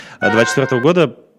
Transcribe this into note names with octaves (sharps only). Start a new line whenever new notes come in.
F#5
A#4
C5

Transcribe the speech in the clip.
2024 года